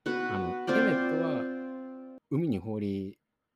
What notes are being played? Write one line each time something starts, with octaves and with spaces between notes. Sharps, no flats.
B3 F#4 B4
C4 F4 C5 D5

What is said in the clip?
あの、エメットは海に放り、